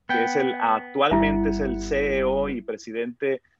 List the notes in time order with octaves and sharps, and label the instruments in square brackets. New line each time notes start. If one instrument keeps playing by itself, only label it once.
[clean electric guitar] B3 G5
[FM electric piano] G1 G3 [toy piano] E4 E5